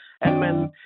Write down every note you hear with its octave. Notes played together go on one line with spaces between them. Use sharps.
F#2 D#3 C4 D4 D5 G5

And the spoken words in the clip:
At man,